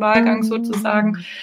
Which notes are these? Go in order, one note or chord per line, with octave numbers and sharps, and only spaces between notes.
A#3
A3
A#3
G3
A3
F3